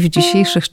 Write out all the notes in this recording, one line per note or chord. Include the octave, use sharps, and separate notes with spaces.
F4